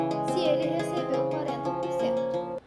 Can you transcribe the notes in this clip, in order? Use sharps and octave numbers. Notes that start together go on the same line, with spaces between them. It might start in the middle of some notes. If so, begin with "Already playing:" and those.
Already playing: C#3 E3
G#3
C4
C#3
E3
G#3 G#4
C4
C#3
E3
C#4
F3
F3
A#3
C#4
F3